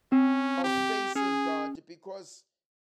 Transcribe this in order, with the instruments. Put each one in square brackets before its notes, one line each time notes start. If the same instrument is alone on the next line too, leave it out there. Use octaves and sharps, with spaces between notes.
[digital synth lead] C4 [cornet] C#4
[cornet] G4
[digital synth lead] C#4 [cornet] G#4